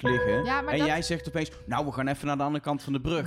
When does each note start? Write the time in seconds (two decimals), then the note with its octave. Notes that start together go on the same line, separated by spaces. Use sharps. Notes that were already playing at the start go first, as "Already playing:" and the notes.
0.04 C#2 B4 G#6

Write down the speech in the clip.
liggen... Ja, en dat- jij zegt opeens... Nou, we gaan even naar de andere kant van de brug.